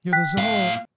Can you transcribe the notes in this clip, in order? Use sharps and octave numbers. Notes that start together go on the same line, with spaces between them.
G5 F#6 B6
A2 F5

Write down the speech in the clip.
有的时候，